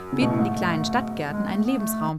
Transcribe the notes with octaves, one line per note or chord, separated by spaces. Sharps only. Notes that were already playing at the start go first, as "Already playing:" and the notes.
Already playing: F#2
C#3 A3
B2
A2
G#2
G#3
A3
B3
A3